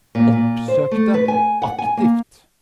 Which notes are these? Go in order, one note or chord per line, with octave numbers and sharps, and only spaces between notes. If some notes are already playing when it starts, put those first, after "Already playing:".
A#2
A#2
C5
A3
B4
G#5
F#5
G#5
A#3